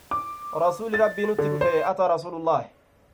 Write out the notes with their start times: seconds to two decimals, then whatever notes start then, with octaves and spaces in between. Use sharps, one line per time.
0.11 D6
0.94 A6
1.39 D3
1.61 C5